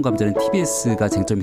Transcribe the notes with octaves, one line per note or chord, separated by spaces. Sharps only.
E4
A4 C#5 F#5 B5
E4
A4 C#5 F#5 B5
E4